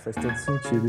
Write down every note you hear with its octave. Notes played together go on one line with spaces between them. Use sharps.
D#2
G#6
C#5
C#3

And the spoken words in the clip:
Faz todo sentido.